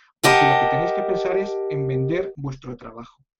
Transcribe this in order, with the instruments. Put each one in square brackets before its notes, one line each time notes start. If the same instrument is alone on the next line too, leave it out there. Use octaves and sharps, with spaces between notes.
[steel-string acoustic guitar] G4 A#4 D#5 F#5 G5 A5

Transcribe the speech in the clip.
porque lo que tenéis que pensar es en vender vuestro trabajo.